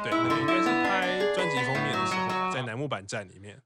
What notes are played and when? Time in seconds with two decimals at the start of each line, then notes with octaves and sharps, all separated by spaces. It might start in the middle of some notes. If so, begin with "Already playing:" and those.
Already playing: G#3
0.11 E4
0.30 D3
0.48 E4
0.66 B3
0.84 D4
1.02 D4
1.20 G#4
1.38 B4
1.57 B3
1.75 A2
1.93 F#3
2.11 F#3
2.29 F#3